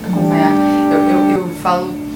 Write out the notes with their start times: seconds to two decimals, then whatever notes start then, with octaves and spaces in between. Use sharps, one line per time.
0.10 G3 D4 G4